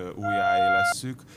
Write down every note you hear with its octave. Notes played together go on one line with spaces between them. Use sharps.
F5